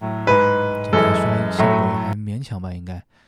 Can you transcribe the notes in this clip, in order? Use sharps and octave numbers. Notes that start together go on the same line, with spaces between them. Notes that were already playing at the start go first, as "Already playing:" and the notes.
Already playing: A2 F#3 A3
G#2 G#3 B4
F#2 E3 G#3 A4
A2 F#3 A3